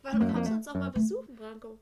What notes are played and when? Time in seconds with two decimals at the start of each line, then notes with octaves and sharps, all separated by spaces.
0.13 A3
0.20 F#2 A#3
0.29 A3
0.33 F2 A#3
0.45 A3
0.75 F#2
0.95 A3